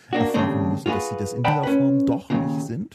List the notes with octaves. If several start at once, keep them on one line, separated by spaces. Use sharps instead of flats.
A#3 D4 F#4
D#2 C#3 G3 A3 C4 D4
F4 F#4 G#4 B4
D5 F#5 G5 A5 B5
C#4 B4
D#2 A#2 C#3